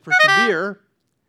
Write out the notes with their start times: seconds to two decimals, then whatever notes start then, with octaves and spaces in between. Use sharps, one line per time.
0.11 F#5
0.19 D#5
0.28 G4